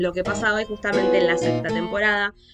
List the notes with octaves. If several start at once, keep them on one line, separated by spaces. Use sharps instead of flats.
G#2 D#3 G3 A#4 E5
C5
B3 F4 F#4 G#4 B4 C#5
A#2 D#4 F4
A3 A4